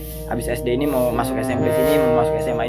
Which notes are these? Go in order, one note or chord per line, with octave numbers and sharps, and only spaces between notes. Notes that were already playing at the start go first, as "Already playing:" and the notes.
Already playing: D#3
C3
D#3